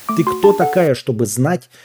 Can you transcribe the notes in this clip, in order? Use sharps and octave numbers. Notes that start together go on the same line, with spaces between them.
A3 D6
F#4 C6
D4 A5
A4 F#5